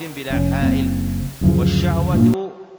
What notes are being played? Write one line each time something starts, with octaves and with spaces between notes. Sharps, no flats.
F1 C#4
F#1 C4
D1 F#2 C#3 F3
G2 A#2